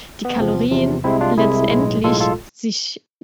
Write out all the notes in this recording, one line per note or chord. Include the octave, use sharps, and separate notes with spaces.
B3
E2 C3 F3 C4
E2 C3 F3
C2 C3 G#3 C4 E4
D4 F4
C2 C3 G#3 E4 G#4
B1 A2 G#3
B1 A2 G#3 F4 A4
F4 A4